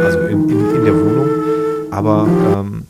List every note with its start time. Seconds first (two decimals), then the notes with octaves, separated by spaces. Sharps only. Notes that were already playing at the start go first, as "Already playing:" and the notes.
Already playing: E3 F3 G#3 B4
0.32 D#3
0.50 G4
0.60 G#4
0.70 E3 A4
0.82 D#3
0.91 E3
2.00 D#3
2.13 E3
2.26 D#3 F3 G4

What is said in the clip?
also in, in, in der Wohnung, aber ähm,